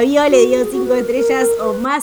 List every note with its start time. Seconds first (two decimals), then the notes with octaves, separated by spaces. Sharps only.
0.29 F#4
0.51 G#4
0.72 F#4
0.84 B4
0.93 A#4
1.16 A#4
1.36 A#4
1.57 B4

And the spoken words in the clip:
vio le dio cinco estrellas o más